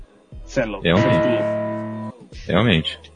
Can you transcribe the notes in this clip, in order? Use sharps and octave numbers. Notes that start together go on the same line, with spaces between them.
A2 A3 E4 D#5